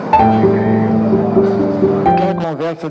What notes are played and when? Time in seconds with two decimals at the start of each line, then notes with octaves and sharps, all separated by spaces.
0.13 A5
0.19 A2 G5
0.43 G3
0.65 A2
0.90 A2
1.12 G3
1.36 G3
1.59 D4
1.82 G3
2.06 F3 G5